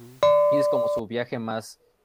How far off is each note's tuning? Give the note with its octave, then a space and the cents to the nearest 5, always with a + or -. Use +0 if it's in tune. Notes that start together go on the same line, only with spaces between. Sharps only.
D5 +0 C6 -45